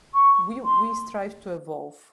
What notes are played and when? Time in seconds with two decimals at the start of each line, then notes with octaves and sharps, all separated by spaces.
0.13 C#6
0.64 C6